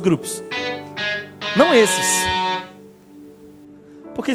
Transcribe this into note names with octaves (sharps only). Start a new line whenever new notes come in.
B3
G#3
G#3
F#3
F3
F#3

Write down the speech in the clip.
grupos. Não esses. Porque,